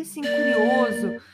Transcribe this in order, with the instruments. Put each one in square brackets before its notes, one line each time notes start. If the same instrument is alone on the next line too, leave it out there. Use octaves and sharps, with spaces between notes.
[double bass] A#3 [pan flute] D5